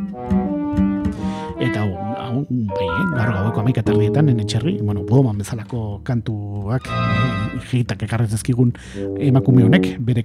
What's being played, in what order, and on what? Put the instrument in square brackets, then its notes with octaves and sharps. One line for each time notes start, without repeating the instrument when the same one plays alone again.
[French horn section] B2
D4
D#3
E4
G3
[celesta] B4 D5 A#5
B5 E6 F6
[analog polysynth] E3 F3 A#3 [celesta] D#5 F#6
[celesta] G#4
[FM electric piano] A2 D#4 G#4
[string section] A#1 C4 E5 D#6
[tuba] G2
F#2